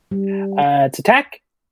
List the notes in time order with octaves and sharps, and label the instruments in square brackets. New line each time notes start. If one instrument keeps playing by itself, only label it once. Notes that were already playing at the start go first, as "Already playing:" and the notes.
[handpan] G3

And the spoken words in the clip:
Uh, its attack,